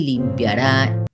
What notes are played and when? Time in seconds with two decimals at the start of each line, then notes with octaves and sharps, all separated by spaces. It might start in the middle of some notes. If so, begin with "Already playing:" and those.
0.16 F1 G2 A#2 C#3 C4
0.59 A2 F3